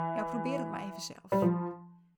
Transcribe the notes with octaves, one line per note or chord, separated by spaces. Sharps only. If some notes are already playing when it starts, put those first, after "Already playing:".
Already playing: E3
G3
F3